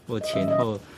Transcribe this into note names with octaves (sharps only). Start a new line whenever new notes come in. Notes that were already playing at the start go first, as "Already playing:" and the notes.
D#5
D#3 F#3 C#4 E5
D#5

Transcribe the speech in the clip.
前后